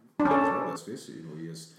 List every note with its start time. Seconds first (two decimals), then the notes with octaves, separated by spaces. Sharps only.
0.20 D4
0.25 C#4
0.31 A4